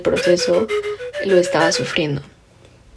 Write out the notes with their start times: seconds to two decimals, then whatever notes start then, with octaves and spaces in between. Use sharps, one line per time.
0.17 B4
0.23 C#5
0.39 B4
0.53 A4
0.69 G#4
0.83 G#4
0.98 B4
1.13 D5
1.29 C#5
1.44 C#5
1.59 D5
1.74 B4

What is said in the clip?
proceso, lo estaba sufriendo.